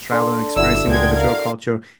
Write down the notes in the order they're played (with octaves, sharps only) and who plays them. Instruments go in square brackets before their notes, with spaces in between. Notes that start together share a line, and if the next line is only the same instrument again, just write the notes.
[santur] D4 A4 C6
[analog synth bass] G1 [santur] D4 E4 F#4 [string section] E6
[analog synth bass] C#2 [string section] G#3 G5 G#6
[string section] A#4 F5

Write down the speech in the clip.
travel and experiencing with the material culture